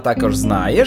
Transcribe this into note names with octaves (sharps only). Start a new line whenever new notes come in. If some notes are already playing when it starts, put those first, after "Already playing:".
A1 A2 E3 G3 C4
D#4